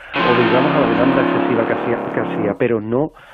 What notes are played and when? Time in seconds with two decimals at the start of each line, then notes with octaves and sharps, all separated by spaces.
0.16 C#3 F3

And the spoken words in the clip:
o digamos a la demanda excesiva que hacía, que hacía pero no